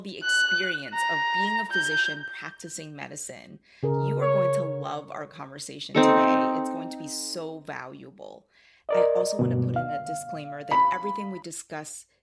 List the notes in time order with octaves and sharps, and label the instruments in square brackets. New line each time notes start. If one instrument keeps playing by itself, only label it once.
[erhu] F#6
A#5
G6
[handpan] C#3 G#4 A#4
[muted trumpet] C#5
[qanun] C4 D#4 A4
[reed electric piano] A#4 D5 D#5
D2 G2 B2
F5
[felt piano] B5